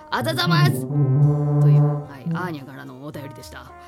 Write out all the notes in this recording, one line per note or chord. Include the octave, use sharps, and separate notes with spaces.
A#2
C3
E3
D3
A#2
C3
D3
C3
D3
E3